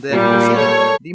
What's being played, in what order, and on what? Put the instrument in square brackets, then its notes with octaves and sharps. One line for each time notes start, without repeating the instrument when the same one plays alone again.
[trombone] A#2 [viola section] G3
[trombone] A4 [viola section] C#5